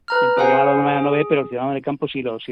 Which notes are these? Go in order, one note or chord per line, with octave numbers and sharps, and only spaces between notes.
B4 A#5 F6
C#4 G#4 C5 F5 F#5 G#5
G#4